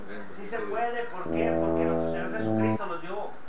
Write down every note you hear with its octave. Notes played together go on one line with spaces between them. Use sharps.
E2
A2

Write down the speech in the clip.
Sí se puede, ¿por qué? Porque nuestro Señor Jesucristo nos dio